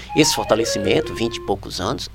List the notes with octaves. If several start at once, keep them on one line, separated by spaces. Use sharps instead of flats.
G#5
A#5
G#5
D#5
A#4
C#5
A#4
F4
F4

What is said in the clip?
esse fortalecimento, 20 e poucos anos.